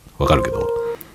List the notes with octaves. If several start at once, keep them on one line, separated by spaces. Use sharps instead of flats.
C5
A#4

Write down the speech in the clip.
わかるけど、